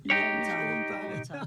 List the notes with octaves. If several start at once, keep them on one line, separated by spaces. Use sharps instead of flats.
D#4 G4 C#5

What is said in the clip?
70, 10 tane. 10 tane. 10 tane.